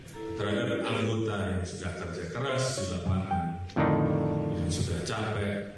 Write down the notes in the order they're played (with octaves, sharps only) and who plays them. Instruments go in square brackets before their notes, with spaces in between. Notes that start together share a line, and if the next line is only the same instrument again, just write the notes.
[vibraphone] E4 A4 A#5
C#4 D#4 E4 D5
B3 G4 G#4 A#4 B4 C#5
[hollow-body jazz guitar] C5
C#5
F#2
G5
[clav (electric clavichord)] F2 A2 D3 D#3 D4 D#4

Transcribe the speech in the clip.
terhadap anggota yang sudah kerja keras di lapangan, yang sudah capek